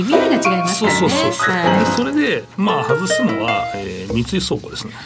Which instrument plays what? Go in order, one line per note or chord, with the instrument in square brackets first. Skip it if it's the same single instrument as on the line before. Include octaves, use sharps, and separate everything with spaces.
[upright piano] C4 D#4 E4 F#4 G4
F5 C#6 D7 D#7
F#2 B6
C#5 C6
D#6 E6 F#6 G#6 A#6
G1 F3 C4 G#4 A#5 F#7
[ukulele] A4
A#4
D#5
E4
F5